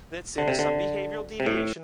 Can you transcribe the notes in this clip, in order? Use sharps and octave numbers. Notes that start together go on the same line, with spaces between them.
D3
C3
D3
C3
A2